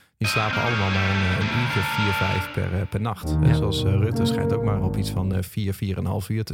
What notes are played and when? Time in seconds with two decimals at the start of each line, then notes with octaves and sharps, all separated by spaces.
0.25 C4 D#5
0.53 A#3
0.66 D#4 C#5
0.93 G3 A3
1.41 D2
1.70 D4 A#4
3.22 D#2 D#3
3.71 G2 B2
4.09 C#3 A#3
4.59 G#1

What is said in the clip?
die slapen allemaal maar een, eh, een uurtje of vier, vijf per, eh, per nacht. Hè, Ja. Zoals Rutte schijnt ook maar op iets van vier, vier en een half uur te